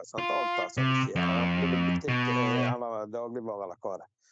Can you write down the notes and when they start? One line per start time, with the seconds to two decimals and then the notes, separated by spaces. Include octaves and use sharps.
0.18 F4
0.77 C3
1.16 F2
2.08 B2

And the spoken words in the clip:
Alt har sånne kjeder. Enten det er butikk eh, eller dagligvare eller hva det er.